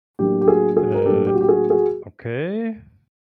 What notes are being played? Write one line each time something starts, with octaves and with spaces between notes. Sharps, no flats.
A2 F#3 A#3 D4 G4
G4
F#4 G#4
F#4 G#4
A#4
A2 F#3 A#3 D4 G4 A4
G4
F#4
G4
F#4 G#4
F#4 G#4